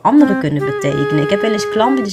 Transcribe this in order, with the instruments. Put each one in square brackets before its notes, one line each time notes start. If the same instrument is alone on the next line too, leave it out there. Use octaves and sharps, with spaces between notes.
[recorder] C4
G4
G#4
G4
G#4
G4